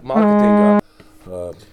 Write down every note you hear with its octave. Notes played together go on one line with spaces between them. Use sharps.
A3
G#3